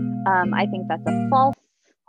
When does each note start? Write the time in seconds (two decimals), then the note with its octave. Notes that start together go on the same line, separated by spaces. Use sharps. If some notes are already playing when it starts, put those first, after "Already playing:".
Already playing: B2 G#3 B3 F5
0.43 B2 G#3 B3
1.06 A#2 G3 A#3 F5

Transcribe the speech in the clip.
Um, i think that's a false